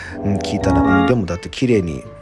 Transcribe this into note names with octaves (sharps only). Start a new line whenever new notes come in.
E2 G2
D2 G#2 C#4 A#5
A3 G#4 F5 D6 A#6